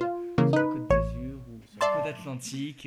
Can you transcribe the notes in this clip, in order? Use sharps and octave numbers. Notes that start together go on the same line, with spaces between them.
F4
C#3 E3 A#3
D#4 B4
A1 C#5
D5 E5 A5 C6